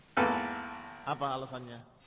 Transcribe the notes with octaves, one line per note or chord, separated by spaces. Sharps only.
G#1 E2 A#3 A4 B4 F6